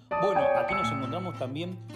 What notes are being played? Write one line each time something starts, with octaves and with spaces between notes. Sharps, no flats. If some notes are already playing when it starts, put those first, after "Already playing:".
D5 A5 D#6
C#5 D5 G5 G#5
E6 C#7